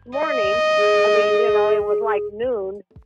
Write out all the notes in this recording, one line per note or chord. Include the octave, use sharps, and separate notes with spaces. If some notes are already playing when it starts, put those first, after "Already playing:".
D#5
G#4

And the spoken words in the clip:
morning, I mean, you know, it was like noon,